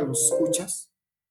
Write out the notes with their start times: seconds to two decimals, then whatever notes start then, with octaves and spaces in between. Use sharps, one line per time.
0.09 A#4
0.20 D4
0.31 C5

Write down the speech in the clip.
los escuchas,